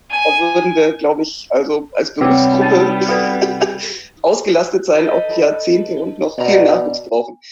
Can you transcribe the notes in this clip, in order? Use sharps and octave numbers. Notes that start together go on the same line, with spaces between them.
G#5
C3 G3 B3 G4 B4 C#5 F#5 E6
C#4 D#4 A5
F#4 A4 B4 D5 F5
D#4 A4 B4 D#5
B2 D5 A#5